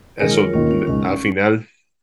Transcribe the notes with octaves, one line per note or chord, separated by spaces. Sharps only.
D#3 G#3 C#4 G#4 A#4 C#5
F4
D#2 D#3 A#3 C#4 F4
C#4
C#2 C#3 G#3 C#4 D#4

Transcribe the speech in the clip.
eso al final